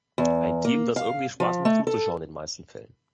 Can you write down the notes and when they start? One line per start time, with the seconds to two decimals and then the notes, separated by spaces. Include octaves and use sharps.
0.18 E2
0.65 A#3
0.96 F5
1.40 F3
1.65 A3
1.87 A4